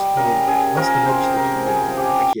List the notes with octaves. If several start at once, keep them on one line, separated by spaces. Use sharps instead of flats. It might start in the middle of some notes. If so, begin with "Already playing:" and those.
Already playing: G3 D#5
C#3 A#4
C#3 G#4
F3 A#4
C3 C5
C3 A#4
F3 G#4
C#3 G4